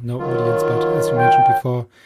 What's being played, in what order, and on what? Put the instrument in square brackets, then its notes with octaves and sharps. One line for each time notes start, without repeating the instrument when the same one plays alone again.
[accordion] D#3 F#3 F4
[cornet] G5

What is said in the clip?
no audience, but as you mentioned before,